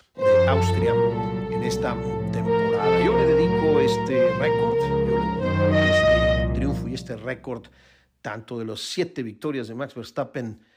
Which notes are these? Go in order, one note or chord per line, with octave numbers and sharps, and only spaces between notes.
F#2 F3 C5
A4
C2 A#2 F#3 A#4
A4
C2 A#2 F#3
A2 F3
A#4
C2 C3 F3 A4
A#4
A2 F#3
C2 A#2 F3 C5
A#4
C#2 C#3 F3 A#4
A#4
F#2 D#3 F#3 C5
D#5
C2 A#2 F3